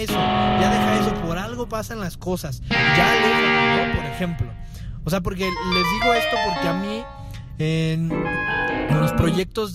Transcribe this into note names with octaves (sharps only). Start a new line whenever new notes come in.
G#3 F#4
A#3 G4
C6
A#4
D6
B5
F5
D#5
A5
C#4
E3 G3 B3 D4 F4 A4
G#5 C6
A3 B4 G5 A5 G6
F#3 C4 D#4 A#4
E3 A#3 D4 C5 G#5 D6 E6
G3 G#4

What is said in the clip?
eso, ya deja eso, por algo pasan las cosas, ya aléjate, ¿no? Por ejemplo. O sea, porque les digo esto porque a mí, en los proyectos